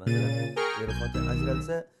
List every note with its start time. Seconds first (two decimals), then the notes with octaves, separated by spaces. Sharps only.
0.06 A#2 C#3 A6 D#7
0.56 G#4 A#4 G5 A#5 C#6 F6
0.86 B1 G#5 G6
1.14 B1 D#3 E6